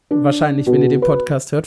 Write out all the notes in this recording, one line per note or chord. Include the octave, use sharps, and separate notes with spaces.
D4
B2
B4